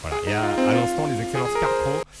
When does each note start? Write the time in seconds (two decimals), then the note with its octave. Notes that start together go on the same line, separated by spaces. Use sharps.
0.12 G#4
0.27 D#4
0.43 F4
0.58 C4
0.73 F4
1.35 G#4
1.45 G#4
1.55 A#4
1.66 C5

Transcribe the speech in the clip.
Voilà. Et à, à l'instant, les excellents Scarecrow,